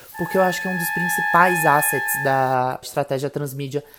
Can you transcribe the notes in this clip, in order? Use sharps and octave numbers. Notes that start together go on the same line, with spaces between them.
G#5 A5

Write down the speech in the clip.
porque eu acho que é um dos principais assets da estratégia transmídia